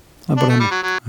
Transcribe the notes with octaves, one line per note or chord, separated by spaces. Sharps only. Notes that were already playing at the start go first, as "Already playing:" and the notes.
D4
A3
G3
F#3
F#3